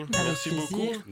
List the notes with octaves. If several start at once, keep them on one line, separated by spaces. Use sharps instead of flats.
C#5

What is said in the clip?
Avec merci plaisir. beaucoup.